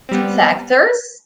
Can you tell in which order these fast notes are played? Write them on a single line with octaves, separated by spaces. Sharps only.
C4 G3 B3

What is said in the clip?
factors.